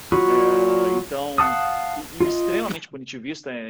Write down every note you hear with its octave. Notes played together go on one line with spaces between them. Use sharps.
F#3 F4 F#4 B5 C#6
F5 F#5 A5 D#6
F4 D#5